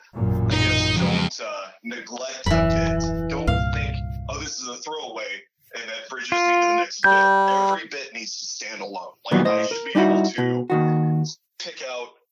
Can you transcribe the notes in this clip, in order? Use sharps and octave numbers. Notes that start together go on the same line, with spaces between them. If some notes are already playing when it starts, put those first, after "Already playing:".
A1 F#2 A#2
D#4
F2 C#3 F#3 G#3
D#1 F#2 E3 B5
C2 G2 A#2 F5
F4
G3 G6
A#2 D#3 E3 F#3 G3 B3
A2 C5 D#5
A#4
G3 D#4 E4 F#4
B2
D#2 D#3 F#4